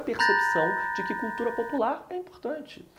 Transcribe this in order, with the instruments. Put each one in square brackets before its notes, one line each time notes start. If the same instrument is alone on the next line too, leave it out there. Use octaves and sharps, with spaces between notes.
[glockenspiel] A#5 B5 F#6 G6 A6 A#6